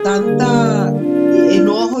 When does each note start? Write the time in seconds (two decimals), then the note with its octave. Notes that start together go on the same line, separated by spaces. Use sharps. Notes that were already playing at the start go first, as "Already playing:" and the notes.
Already playing: G#4
0.23 D3 G3 A#3
1.00 C3 F3 A#3 D4 F4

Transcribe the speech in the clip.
tanta enojo